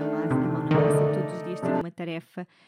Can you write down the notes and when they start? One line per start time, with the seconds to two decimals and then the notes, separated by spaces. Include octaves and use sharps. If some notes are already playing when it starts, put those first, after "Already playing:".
Already playing: D#3 A3 D4
0.31 C3
0.71 D#3
0.74 D3 A3 D#4 A4 D5
1.63 C3 F3 A3 D4